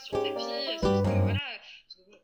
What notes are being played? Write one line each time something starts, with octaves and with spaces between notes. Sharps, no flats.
G#2 C#4 G4
A#3 D5
E4
G2 G3 F#4 G4 B4
F#2 A#3 C4 C#4 D#4